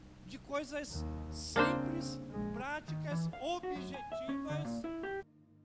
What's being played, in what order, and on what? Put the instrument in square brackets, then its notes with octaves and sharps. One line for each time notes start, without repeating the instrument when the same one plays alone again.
[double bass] D#2
[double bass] C#3 C4 [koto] A#3 D4 C5
[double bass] A#1 G#3
[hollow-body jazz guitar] D#3
E3
F5
F#4
F#2
G#5
E5
C#4
D3
A#2
E4
G4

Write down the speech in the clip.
de coisas simples, práticas, objetivas,